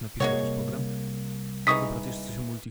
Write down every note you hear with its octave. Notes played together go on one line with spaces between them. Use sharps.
C2 G#3 A#3 F#4 C#5
E3 G#3 D#4 C#6 D#6 B6